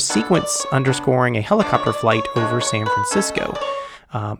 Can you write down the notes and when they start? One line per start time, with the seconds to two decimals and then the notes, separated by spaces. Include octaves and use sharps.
0.10 F#3 B3 D4 A4
0.34 D5
0.60 C#5
0.86 F#3 B3 D4
1.61 F3 G#3 D4 D5
1.74 C#5
1.86 D5
2.11 C#5
2.36 F3 G#3 D4 C#5
2.61 C#5
2.86 B4
3.11 B2 A3 C#4 A4
3.37 G#4
3.55 D5
3.61 C#5